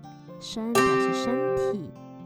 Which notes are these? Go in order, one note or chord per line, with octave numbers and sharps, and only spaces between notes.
C4 G4